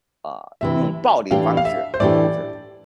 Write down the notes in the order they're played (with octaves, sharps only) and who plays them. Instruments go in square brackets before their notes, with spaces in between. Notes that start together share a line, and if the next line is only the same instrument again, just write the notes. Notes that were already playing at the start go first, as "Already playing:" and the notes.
[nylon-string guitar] D2 C3 E3 [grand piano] E5
[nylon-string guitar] A2 E3 A3 D4 G4 [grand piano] F5
[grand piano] F5
E5
C5
[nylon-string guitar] A2 E3 A3 D4 G4 [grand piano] D5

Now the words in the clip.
啊用暴力方式是